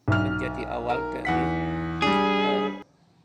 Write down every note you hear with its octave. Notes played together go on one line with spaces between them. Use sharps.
B1 E5 F6
A#4
E2 F#5 B6
G3 D4 G#4